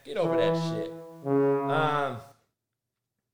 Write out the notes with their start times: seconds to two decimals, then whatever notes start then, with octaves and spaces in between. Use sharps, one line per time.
0.23 E3
1.25 C#3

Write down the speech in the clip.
Get over that shit. Um